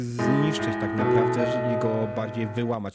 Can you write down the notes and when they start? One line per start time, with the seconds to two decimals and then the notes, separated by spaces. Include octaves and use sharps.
0.19 A2 G#3
0.59 A2
0.98 B2 A3
1.39 D#5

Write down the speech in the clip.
zniszczyć tak naprawdę i go bardziej wyłamać,